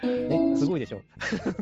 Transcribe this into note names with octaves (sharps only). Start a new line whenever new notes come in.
B3 D#4
C#4 E4